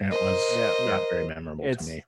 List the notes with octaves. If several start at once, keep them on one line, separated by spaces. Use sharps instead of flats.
A#4 C5 D#5